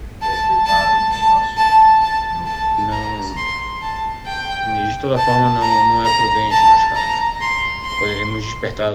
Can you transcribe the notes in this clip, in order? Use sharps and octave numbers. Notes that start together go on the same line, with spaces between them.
A5
A5
A5
A5
A5
A5
A#5
C6
A5
G5
A5
A#5
A#5
A5
A#5
C6
C6